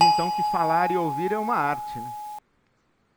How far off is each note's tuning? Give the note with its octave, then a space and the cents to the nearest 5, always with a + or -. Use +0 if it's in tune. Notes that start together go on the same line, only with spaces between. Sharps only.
G#5 +20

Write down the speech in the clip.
então que falar e ouvir é uma arte, né?